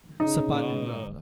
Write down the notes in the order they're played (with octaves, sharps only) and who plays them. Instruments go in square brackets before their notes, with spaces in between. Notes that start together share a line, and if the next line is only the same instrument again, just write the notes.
[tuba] C#3 [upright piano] D#4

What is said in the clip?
Sa Pardijem, da, da.